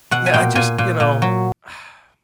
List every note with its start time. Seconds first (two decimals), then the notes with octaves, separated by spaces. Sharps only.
0.11 B2 F#5
0.26 G#5
0.34 A#2 G5
0.55 A#2 G#5
0.78 A#2
1.00 A#2
1.22 F#3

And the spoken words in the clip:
Yeah, I just you know.